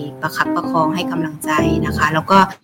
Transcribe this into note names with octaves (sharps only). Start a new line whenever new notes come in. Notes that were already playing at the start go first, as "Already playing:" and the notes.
Already playing: C3
D#4
C4
D#4
C4
D#4
D#4
E1 D#2 D#3 A3 E4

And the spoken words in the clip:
ประคับประคองให้กำลังใจนะคะ แล้วก็